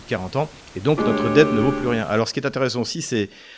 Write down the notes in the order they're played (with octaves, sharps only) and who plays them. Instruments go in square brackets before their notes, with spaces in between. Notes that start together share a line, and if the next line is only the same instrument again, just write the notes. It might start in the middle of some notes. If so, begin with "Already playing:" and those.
[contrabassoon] D2 [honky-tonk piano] G#3 [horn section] A3 A4 C#5 [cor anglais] G4